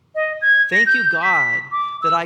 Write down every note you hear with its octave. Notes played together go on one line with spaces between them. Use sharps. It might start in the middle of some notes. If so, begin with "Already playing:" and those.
D#5
G#6
A#6
G6
B6
D6
E6